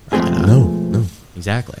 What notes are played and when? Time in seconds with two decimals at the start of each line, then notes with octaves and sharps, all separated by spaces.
0.13 B2 F3 G#3 A3 C4 G#4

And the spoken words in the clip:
Probably not. No, no, Exactly.